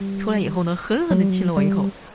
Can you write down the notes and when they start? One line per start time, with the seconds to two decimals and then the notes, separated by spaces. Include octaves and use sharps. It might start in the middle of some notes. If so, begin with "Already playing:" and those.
Already playing: G3
1.11 F#3
1.20 G3
1.30 F#3
1.57 G3